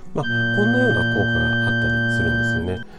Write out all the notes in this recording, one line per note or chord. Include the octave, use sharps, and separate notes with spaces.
A#2 G6